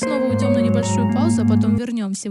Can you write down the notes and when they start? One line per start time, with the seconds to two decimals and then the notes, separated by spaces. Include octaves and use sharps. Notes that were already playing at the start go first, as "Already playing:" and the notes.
0.02 A#3 C5
0.30 G#2
0.42 C#5
0.56 F#3
0.82 G#2 A#5
1.09 A#3
1.37 G#2
1.63 A#3